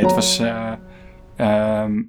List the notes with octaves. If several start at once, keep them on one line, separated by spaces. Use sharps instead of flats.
F#3 A#5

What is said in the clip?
het was eh, ehm,